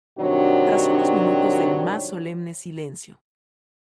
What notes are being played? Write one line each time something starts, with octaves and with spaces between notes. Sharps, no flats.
G2 C3 D#3 F#3 D4 F#4